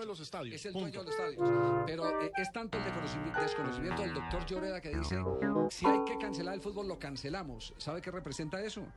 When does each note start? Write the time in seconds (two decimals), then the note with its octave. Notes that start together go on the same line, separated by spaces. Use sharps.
1.07 A4
1.37 G2 A#2 C#3 F4
2.01 D#4 G4 D5
2.35 G5
2.72 B1
3.34 G#4 A#4 G5 A5 F#6
3.64 B2
3.91 E2
4.56 D#4
4.93 D2
5.10 F#2
5.25 C2
5.42 C#3 G#3
5.55 B2 D#3
5.84 C#4 A4 B4 A5 B5 C#6